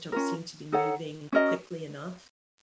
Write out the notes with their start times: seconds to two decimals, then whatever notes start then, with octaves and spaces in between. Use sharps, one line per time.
0.12 C#4 F4 A#4
0.72 D#4 A4 C#5 F#5
1.32 C#4 F#4 A#4 D#5